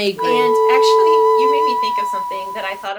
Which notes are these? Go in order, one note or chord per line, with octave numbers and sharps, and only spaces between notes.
A4 B5